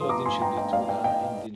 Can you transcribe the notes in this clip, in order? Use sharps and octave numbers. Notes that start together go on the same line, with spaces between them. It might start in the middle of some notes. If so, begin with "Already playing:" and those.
Already playing: G2 F3 C6 D#6
A#5 D6
G#5 C6
G5 A#5
D#5 G5
D5 F5
D#5 G5
D#5 G5